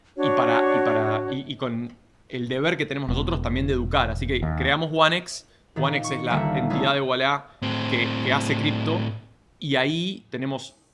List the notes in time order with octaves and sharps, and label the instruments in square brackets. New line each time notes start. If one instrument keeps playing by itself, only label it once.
[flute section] D4 F#4 C#5
[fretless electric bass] E1
D#2
[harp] A#2 D#3
C#6
D#1 D3 G3 A#3 E5 F#5
F#3 G#3 D4 E4 G#4
[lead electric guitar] A2 C4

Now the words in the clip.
y, para, y, para, y con el deber que tenemos nosotros también de educar. Así que creamos OneX. OneX es la entidad de Walla que, hace cripto. Y ahí tenemos